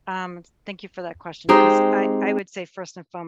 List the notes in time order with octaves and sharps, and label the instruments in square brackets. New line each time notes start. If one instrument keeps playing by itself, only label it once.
[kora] G#3 C4 D#4 G4